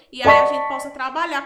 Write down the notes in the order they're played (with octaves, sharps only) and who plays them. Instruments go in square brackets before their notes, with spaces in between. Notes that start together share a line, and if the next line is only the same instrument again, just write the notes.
[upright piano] D5 D#5 A5 C#6 B6